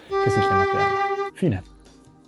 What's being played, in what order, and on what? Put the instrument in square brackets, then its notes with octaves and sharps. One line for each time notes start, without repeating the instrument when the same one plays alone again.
[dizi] G4